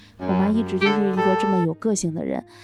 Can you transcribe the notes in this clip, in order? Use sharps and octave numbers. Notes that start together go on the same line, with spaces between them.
F#2
F#2
G4
D3 A4
G3 A4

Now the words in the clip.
我妈一直就是一个这么有个性的人。